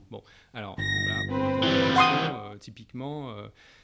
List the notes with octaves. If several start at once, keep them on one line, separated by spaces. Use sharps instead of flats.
G1 A#6
C4 B4
E3 G3
F#5 C6 D#6